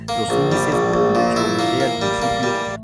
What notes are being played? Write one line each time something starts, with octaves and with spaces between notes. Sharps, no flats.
A#3
A#1
G3
A#1
A#1
A#2
E4
A#3
A#3
G3
A#3
G3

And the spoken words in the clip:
Los índices, pues como los comenté al principio